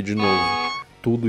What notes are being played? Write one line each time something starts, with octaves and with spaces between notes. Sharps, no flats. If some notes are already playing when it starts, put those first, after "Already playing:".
B3 G#4 C#6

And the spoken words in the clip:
de novo, tudo